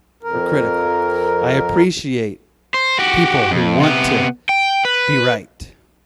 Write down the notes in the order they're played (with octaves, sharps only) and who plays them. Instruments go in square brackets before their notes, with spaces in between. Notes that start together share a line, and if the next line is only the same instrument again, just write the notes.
[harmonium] F2 A#4
[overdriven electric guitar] C5
F#4 G4
F2
C3 B3
G5
B4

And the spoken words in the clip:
or critical. I appreciate people who want to be right,